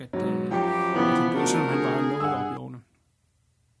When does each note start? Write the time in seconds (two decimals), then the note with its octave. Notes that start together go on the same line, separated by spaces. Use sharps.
0.13 G#2 F#3
0.51 F#2 F3 G3 G4 G5
0.94 C#3 E3 F3 B3
1.34 B2 A3 D4 F#4 A#4
1.71 D3 G#4
2.20 G2 F#5 G#5 E6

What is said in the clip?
at, øh, at han døde, selvom han var noget op i årene.